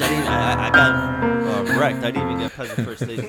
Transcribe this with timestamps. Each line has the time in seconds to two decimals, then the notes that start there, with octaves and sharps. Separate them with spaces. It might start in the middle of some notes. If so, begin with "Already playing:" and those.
Already playing: D#2
0.27 E1
0.74 C3 F6 G6
1.22 A#3
1.69 C3
2.16 F2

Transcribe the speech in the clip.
I didn't. I, I- I got uh, wrecked. I didn't even get past the first stage.